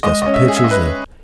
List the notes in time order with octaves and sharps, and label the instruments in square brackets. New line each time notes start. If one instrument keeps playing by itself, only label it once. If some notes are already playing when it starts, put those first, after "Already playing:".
[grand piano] G#3 [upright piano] D#5
[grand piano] C#4 [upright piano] D#5
[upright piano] E5
[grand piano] G#4
[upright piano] E5
D#5
[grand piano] B4